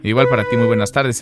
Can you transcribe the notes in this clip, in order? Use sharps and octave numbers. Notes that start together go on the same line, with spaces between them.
B4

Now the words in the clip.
Igual para ti, muy buenas tardes.